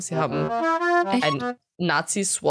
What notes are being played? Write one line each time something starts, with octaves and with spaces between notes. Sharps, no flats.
C3
D#2
A#3
E4
F4
G3
C#6
B3